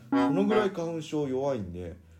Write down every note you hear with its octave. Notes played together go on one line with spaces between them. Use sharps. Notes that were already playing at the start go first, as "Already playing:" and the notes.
B2 C#4
B2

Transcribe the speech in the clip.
そのぐらい花粉症弱いんで、